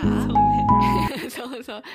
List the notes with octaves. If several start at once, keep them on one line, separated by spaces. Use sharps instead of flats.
G#1 G#2 G#3 B3
G#5
B1 B2 G#3 B3 B5